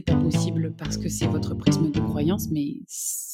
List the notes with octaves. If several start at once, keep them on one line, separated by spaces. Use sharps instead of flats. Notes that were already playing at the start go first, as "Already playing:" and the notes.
E2 G2 D3 B3
A2 E3
G#1
D#1 G2 A#2
G1 D3 G3 D4
F#1 D#2 A2